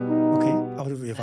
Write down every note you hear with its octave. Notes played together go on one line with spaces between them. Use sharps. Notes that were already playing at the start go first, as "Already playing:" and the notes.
Already playing: B2 G3 B3
D#4